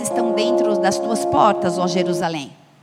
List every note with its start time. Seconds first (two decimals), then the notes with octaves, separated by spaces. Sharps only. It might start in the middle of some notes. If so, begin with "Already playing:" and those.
Already playing: G#3 C#4
0.11 F3
0.29 G#3
0.48 F3
0.66 F3
0.84 F3
1.02 C#4
1.20 F3
1.39 G#3
1.58 G#3
1.76 C#4
1.94 F4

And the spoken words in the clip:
estão dentro das tuas portas, ó Jerusalém.